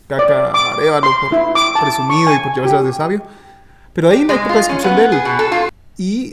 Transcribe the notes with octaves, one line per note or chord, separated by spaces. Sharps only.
D5
D6
C6
E4
D6
A5
C#6
G#5
G4
G4
G#3
F4
C#4
B3
G#4
B2
A4
F4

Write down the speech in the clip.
caca a Arevalo por presumido y por llevárselas de sabio. Pero ahí no hay poca descripción de él. Y